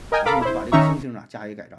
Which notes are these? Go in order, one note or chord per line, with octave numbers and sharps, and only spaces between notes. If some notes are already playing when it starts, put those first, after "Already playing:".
A#4 D#5 G5 G#5
A4 A#4 F5 A#5 B5 D6
E4 C5
D#3 C#4 D#4 E5 A#5 C#6